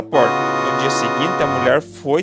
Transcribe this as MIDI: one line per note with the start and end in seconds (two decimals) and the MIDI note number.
0.14 1.67 49
0.14 1.67 59
0.14 1.67 65
0.14 1.67 66
0.14 1.67 75
0.14 1.67 87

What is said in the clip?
porta. No dia seguinte, a mulher foi